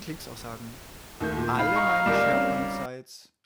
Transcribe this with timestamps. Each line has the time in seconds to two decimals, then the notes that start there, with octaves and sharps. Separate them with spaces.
1.21 D#2 A3 G6
1.37 A#2
1.58 D#4 F5 B5
1.76 D#5 A#5 C#6
2.06 C#2 G3 D#4 A#4 D5 E7
2.29 C4 C#4